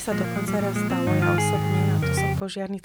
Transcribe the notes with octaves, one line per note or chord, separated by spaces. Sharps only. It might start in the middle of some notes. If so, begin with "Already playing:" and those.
A#2 F3 G#3
A#3
G#3
G3
A#2 F3 G3
G#3
C4
G#2 D#3 D#4
F4
G#4
G#2 D#3
F2 C#3 A#4
G4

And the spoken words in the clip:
sa dokonca raz stalo, ja osobne, a to som požiarný